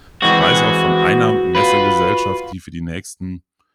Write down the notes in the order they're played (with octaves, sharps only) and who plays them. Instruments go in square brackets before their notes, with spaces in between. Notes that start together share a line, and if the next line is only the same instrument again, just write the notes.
[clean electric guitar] E3 G#3 C4 [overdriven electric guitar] F#4
[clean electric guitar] F4 B4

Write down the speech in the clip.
Ich weiß auch von einer Messegesellschaft, die für die nächsten,